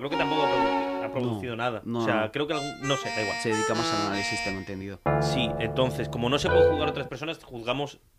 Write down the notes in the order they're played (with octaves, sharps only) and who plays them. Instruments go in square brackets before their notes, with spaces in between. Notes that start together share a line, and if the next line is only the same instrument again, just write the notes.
[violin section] C#4 F#4 [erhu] A#4
[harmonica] F5
G4
A#3
A4
E3
A#3
[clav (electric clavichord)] D2 E3 F4
[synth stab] F2 B4 G5